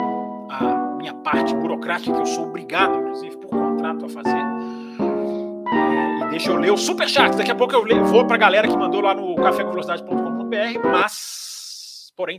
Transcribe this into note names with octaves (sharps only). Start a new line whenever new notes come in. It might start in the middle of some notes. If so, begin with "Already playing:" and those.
Already playing: G#3 B3 E4 B5
B3 D4 F#4
A#3 C#4 E4 G4 A#5
B3 E4 G4
C4 E4 G4
A#3 D4 G4
A#3 C#4 F#4 A5
G#3 C#4 F4
B5
A#3 D#4 G4 A#5
A#5
A5
E5
A3 C4 F4 D5
G3 C4 E4 G4
G3 A#3 D#4 G4 C#5
B3 D4 F4
G#3 C#4 F#4 C5
A#3 C#4 F#4
A#4
C4 E4 G4 B4